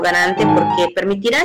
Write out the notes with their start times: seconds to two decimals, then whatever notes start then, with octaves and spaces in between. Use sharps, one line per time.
0.08 G5
0.22 G5
0.37 G#2 D#3 F#3 A5
0.49 G#5
0.59 G#5
0.70 A#5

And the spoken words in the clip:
garante porque permitirá